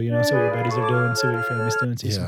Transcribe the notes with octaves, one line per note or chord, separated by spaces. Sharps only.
D4 D5
G#4 B4
F4 F5
B5
A4 C#5 C#6
D6
F4 F6
A4 C#5
F4 F6
A4 C#5